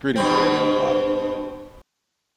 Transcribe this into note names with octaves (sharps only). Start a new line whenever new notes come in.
G2 B2 C4